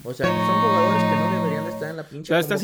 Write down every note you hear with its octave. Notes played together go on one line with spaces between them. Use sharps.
A2 F3 D#4 C#5